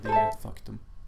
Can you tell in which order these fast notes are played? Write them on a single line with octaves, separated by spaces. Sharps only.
C5 A4 A5 E5